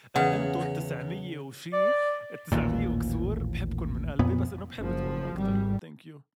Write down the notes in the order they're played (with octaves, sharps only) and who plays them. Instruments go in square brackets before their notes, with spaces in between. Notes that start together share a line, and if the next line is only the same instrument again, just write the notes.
[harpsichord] E2 C#6 [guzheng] C#3 [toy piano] F#5
[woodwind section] D5
[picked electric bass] A1 D#2 A#2
F2 A#2 B3
[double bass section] F#1 F3
G#1 G3